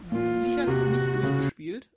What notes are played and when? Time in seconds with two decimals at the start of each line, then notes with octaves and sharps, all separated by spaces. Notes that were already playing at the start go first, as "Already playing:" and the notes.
0.11 A#2 F4
0.67 C3 F#4
1.23 C#3